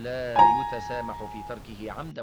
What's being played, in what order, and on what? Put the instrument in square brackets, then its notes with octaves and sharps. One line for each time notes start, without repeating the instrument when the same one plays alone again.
[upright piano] G#5 A#5